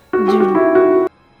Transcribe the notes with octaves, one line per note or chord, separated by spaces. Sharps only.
F#4
G4
F#4
E4
F#4